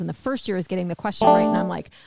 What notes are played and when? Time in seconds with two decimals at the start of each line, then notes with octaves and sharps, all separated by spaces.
1.21 A3
1.24 G4
1.27 D4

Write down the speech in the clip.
And the first year is getting the question right. And I'm like,